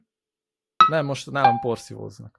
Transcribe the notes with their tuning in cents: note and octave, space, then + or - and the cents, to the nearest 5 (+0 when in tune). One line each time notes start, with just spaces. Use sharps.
E6 -40
G5 +25